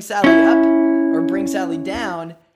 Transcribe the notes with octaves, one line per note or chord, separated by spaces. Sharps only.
C#4 E4